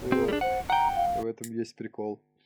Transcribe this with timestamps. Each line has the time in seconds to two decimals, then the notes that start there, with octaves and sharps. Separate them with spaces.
0.12 C4 G#4
0.28 G3 D4
0.41 C5 F#5
0.70 F#5 G5 A#5
0.96 F5